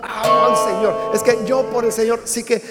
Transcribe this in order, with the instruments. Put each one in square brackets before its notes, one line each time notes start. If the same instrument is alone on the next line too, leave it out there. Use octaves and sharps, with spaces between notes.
[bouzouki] D#3 A3 C4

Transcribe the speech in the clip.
amo al Señor, es que yo por el Señor sí que